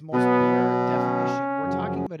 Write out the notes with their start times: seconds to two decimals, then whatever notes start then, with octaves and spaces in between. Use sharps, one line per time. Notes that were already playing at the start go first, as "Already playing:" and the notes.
0.13 B2 F#3 B3
0.89 C#4
1.64 F#2 C#3 F3